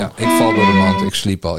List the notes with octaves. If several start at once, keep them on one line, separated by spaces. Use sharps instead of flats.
B3 E4
G3 B4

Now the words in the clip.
Ja, ik val door de mand, ik sliep al.